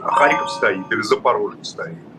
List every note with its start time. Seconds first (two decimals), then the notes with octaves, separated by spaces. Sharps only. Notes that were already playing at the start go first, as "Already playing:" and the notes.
0.12 A#5
0.17 C#5
0.22 D6
0.27 A5
0.32 D6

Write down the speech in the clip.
а Харьков стоит, или Запорожье стоит,